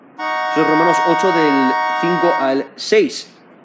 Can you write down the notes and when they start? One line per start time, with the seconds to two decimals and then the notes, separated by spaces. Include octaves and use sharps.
0.19 D#4 F#5 A#5 C#6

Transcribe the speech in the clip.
Eso es Romanos 8 del 5 al 6.